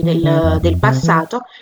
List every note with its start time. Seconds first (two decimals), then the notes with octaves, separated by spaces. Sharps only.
0.03 E3
0.23 D3
0.43 F2
0.63 F2
0.83 C3
1.03 E3